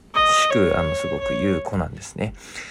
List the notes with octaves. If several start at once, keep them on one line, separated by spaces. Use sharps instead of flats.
D#5
C#5
C#5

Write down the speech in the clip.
しくあのすごく言う子なんですね。